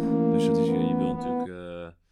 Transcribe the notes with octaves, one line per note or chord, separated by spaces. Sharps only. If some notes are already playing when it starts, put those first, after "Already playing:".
Already playing: E3 A3 A#3 C#4 E4
B3
B3